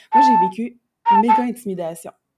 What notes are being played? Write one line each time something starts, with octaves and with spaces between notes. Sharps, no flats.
A5
A#5
A5
A5